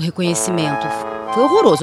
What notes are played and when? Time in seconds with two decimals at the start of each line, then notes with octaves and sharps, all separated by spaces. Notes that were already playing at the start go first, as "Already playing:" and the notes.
0.25 A2
0.63 G#5
0.99 G#4
1.28 G5 C6